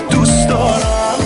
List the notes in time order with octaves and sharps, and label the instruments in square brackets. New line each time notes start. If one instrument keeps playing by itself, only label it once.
[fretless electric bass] D#3 A#3 D4 [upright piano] D5
[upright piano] F5
D#5
F5
F#5